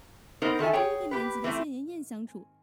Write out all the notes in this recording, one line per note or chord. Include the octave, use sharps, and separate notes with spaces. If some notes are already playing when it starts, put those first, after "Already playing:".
B3 C4 D#4 A#4 C5
D#3 A4 E5 G#5
G#4 C#5 G5
G4 B4
E3 A3 A#3 C4